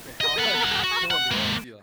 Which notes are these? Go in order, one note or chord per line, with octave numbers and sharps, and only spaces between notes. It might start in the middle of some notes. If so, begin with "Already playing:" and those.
D#5
B3 F#5
A#4 F#5
F#4
F#5
G#3 A#3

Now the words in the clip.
对，好，千万别忘记了。